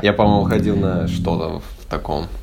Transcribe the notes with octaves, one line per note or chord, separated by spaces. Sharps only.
F1 F2 G#2